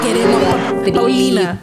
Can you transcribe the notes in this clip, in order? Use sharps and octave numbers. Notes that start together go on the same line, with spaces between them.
C3 G3 A#3 C#4 G#4
G4
G4
G4